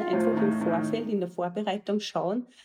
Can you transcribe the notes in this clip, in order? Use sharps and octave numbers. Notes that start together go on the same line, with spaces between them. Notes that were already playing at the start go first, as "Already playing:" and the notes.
Already playing: F4
A2 F3
D#3
A2
D#3
A2
D#3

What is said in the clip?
einfach im Vorfeld, in der Vorbereitung schauen,